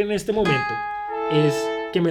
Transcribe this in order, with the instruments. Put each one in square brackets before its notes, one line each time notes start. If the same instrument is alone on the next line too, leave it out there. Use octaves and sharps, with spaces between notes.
[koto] G#4
[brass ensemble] E4 A4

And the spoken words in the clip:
en este momento es que me